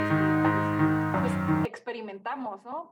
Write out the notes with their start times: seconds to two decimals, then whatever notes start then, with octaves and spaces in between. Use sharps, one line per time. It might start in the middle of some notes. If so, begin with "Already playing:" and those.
Already playing: G#2 D#4
0.10 D#3
0.45 G#2
0.79 D#3
1.14 F#2
1.48 D#3